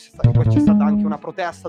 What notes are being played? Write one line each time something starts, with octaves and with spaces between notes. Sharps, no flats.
A#2
A#2
A2
D4
G#3